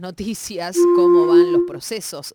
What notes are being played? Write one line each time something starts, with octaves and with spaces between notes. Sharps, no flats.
F4